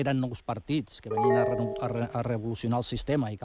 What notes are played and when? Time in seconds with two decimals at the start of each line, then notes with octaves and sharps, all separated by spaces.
1.11 A4
1.17 G#5
1.24 G4
1.30 E5
1.36 D#5